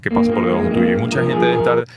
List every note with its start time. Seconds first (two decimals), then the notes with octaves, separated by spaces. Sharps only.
0.11 G2 A#3
0.32 F3 A#3
0.51 G2 G#3
0.71 G2 A#3
0.92 G2
1.12 F3 A#4
1.31 F3 G#4
1.52 F3 A#4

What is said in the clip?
que pasa por debajo tuyo. Y mucha gente debe estar